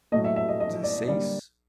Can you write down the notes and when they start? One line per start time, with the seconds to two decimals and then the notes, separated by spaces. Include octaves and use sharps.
0.12 A2 F#3 A3 D#5
0.24 E5
0.36 E5
0.49 D#5
0.60 D#5
0.83 D5
1.07 D3 G3 A#3 D5